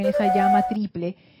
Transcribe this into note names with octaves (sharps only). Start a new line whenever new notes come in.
C5
D5
F#5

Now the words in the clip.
en esa llama triple,